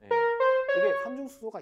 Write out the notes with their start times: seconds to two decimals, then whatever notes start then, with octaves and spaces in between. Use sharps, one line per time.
0.11 A#4
0.40 C5
0.68 C#5